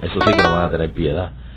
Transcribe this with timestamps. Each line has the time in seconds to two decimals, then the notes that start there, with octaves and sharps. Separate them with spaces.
0.21 F#4
0.27 E5
0.33 E4
0.39 G4
0.44 F#4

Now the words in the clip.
eso sí que no van a tener piedad